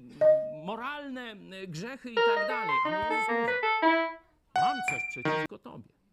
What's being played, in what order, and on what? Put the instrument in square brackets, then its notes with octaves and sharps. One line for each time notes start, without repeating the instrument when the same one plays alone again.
[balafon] D#5
[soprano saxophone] A#4
D#5
A4
C6
D#4
A4
A#3
B4
A4
E4
[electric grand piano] F#5
D7
D#3